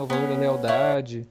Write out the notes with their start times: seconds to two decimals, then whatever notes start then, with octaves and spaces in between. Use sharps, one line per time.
0.10 B3 C#4
0.68 E4 C#5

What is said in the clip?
O valor da lealdade.